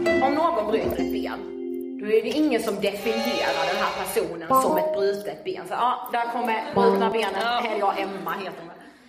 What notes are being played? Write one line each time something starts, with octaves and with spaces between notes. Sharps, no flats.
E5
C4 F4 G4
G4 G#4 C#5 D5 D#6 F6
C4
D#4
G3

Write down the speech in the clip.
om någon bryter ett ben, då är det ingen som definierar den här personen som ett brutet ben. Så ja, där kommer brutna är jag Emma heter hon.